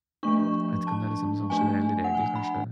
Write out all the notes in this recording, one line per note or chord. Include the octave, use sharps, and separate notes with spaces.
F3 A3 D4 C#6
A5
F3 A3 D4 G#5
F#5
G#5
B5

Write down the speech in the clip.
Jeg vet ikke om det er liksom en sånn generell regel, kanskje.